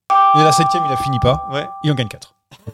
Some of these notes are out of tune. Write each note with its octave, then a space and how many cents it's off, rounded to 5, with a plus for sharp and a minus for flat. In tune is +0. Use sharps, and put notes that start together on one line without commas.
G5 +0 D6 +0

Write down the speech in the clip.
Et la septième, il a fini pas. Ouais. Il en gagne 4.